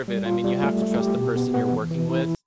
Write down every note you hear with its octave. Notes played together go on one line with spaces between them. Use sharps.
G3
F4
G3
A3
A3
G4
B2
B3
B3
E3
E3
E4